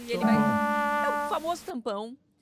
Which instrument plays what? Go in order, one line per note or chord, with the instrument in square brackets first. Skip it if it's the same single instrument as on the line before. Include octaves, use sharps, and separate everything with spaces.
[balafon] G#3 A3 [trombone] D4